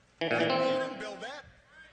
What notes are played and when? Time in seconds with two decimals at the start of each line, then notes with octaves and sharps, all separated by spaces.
0.21 E3
0.31 A#2
0.40 E3
0.50 C4